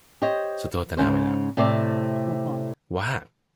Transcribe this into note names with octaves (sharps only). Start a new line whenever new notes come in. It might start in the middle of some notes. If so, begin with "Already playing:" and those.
G4 C5 C#5 D#5
G#2 C#3 C#4 C5
A2 C3 A3 C4 C5 D5